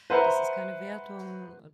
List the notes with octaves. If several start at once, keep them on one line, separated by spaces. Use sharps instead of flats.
B4 C5 E5 F#5 A#5